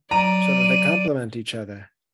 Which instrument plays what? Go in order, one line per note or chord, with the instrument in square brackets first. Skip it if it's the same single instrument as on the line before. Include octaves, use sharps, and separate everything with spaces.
[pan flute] F#3 [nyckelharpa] D5 [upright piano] A#5 [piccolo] D#7